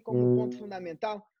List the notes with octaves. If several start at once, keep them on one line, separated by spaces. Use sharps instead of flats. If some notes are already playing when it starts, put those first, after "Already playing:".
B2